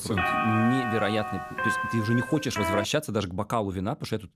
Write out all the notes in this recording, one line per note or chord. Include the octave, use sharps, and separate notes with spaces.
F#4 D#5 G5
C5
E4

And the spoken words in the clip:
100%. Невероятный. То есть ты уже не хочешь возвращаться даже к бокалу вина, потому что я тут